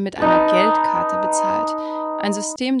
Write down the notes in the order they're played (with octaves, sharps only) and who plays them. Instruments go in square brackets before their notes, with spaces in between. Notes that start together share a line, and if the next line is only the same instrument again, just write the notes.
[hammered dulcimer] D#4 B4 A5